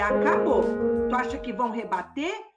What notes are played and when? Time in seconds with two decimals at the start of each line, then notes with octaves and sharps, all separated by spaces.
0.10 G#3 C5
0.33 A#3
0.56 A#3
0.80 A#3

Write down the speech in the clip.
acabou. Tu acha que vão rebater?